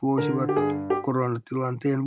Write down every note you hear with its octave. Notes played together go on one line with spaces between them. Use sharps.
D3 A#4
G4
G2 G#4
G4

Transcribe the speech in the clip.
voisivat koronatilanteen